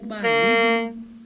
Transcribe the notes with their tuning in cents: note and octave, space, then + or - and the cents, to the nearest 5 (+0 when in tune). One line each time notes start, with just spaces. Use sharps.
A#3 -25